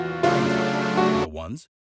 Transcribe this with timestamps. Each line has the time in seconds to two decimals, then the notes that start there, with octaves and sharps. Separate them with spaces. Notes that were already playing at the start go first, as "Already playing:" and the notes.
Already playing: E2 F4 F#4
0.23 C#3 F#3 A3 D4 F4
0.97 F#4